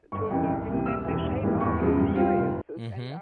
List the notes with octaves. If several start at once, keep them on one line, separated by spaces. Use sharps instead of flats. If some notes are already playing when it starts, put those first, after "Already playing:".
G1 C#6
F2 C#3 E3
C2
C3 E3 A#3
E1 E6
E2 C3 E3
G#1
G#2 E3 G3 A#3
E2 C#6
C#3 F3 G#3 E4
G2
G3 C4 F4
F1